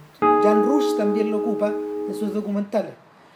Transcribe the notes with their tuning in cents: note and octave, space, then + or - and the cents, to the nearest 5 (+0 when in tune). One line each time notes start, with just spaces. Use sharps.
A#3 +40 D#4 +0 G#4 +0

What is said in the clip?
Jan Rush también lo ocupa en sus documentales.